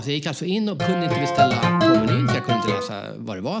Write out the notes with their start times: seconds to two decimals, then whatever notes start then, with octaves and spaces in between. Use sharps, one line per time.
0.80 F3
1.10 F3
1.38 F5
1.51 F#4
1.62 F3
1.81 E4
1.94 D2
2.07 B2
2.28 F#4
2.49 F4
2.68 B3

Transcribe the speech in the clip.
Så jag gick alltså in och kunde inte beställa på menyn för jag kunde inte läsa vad det var.